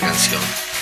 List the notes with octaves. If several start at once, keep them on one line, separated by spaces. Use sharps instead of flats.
A#2 F#3 F#4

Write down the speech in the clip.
canción.